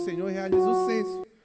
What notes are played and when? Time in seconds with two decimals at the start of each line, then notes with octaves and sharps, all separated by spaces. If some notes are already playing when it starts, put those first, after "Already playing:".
Already playing: F4
0.52 F#4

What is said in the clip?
Senhor e realiza o censo,